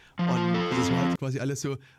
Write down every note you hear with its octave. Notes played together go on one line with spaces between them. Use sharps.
F3
F4
A4
C4
F3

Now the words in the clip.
und also es war halt quasi alles so